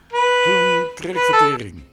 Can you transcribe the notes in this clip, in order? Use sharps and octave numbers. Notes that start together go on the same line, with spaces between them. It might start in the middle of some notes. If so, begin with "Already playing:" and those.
B4
B4
A4